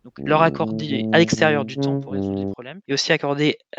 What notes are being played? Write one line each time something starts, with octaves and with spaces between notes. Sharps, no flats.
C#2
A2
A2
A2
C#3
G2